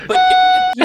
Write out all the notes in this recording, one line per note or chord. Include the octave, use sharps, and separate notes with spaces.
F#5